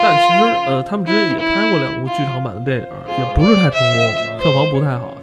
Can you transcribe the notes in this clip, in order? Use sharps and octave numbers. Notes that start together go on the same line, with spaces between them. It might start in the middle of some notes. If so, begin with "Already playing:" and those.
Already playing: F4
E4
E4
F4
F4
D5
E5
C5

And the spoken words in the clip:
但其实，呃，他们之前也拍过两部剧场版的电影，也不是太成功，票房不太好。